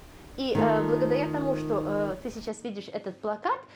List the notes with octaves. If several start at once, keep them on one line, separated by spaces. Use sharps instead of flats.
D#3 A3 F4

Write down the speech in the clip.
И э, благодаря тому, что э, ты сейчас видишь этот плакат,